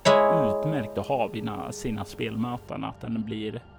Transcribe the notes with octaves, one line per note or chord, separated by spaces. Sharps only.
G#3 E4 C#5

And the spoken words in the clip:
utmärkt att ha vid sina spelmöten att den blir